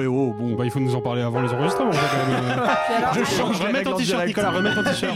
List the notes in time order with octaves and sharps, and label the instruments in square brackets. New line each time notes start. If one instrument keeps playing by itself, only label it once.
[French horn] G#4
G#4
[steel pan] A#4 B4 G#5 E6
G4 G#4 B4 D5 F5 F#5
D5 F5 F#5 D6
D#5 F5 G5 A5 A#5 D#6
[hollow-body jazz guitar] B2 G3
[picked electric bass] A#1 [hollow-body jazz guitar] F#3 C#4 [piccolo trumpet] F#6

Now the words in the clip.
eh, oh, bon. Bah, il faut nous en parler avant les enregistrements, ça quand même. euh. Puis alors, Je change. Remets ton t-shirt. Nicolas, remets ton t-shirt.